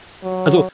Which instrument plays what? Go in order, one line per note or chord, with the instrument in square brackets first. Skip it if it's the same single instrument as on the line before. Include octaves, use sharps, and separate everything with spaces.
[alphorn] F#3